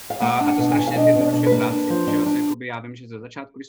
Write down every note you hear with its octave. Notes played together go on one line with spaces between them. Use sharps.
F5
A#3 F#5
D4
F#5
B2
G#5
B2
F5
D4 D#5
B2
D5
D4
B4
A#3
D4
F3
D4
D4